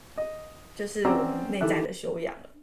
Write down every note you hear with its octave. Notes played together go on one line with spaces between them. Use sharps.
D#5
C4 C#4 D5 F#5 A#5 E6
D#3 E3 G4 A4 E5 F#6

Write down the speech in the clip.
就是我们内在的修养了。